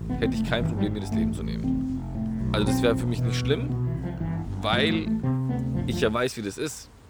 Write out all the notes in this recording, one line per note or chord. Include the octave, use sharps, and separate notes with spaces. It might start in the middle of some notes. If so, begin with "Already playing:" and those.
Already playing: A1
F1 B3
C4
F1 A3
F3
G1 E3
G3
G1
A1 A3
A1
F1 C4
F1
A2
B1
E1 C4
E1
B2
C2
B2 B3
E3
C2
F3
G1 E3
G1
A2 F3
F3
A1
A3
C3 C4
D2 B3
G1 F3
F3